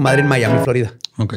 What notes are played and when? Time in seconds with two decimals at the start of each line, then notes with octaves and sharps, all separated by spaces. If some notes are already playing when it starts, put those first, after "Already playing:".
0.06 E2 G5
0.46 C#3 E3 G#3 B3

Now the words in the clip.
madre en Miami, Florida, Ok.